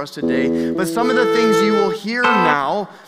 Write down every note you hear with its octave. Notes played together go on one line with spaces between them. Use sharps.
E2
E3
A4
B3 A4 C5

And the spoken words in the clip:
us today, but some of the things you will hear now